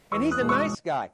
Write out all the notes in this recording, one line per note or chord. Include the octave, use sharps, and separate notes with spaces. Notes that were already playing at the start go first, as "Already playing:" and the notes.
E2 C#6 E6
D#6 F#6
B2 G#3
C#6 E6